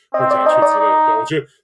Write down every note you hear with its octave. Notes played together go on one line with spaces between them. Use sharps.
C4 D#5
D5
D#4 D#5
D5
D#4